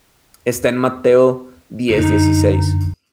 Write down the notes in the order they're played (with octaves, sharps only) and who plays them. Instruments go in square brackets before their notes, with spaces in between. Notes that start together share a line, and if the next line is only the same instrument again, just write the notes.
[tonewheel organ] F#2 D3 [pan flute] D#4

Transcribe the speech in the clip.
Está en Mateo 10, 16.